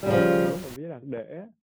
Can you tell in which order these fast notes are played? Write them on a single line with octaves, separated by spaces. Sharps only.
G3 C#3 F3